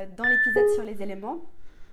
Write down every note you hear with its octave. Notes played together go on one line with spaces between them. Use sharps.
A6
G#4